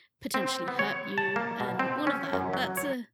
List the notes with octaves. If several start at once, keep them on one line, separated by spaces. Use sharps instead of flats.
C4
B3
C#5
A5
A#3
B2
C4
C#4
F#2
F#3
C#5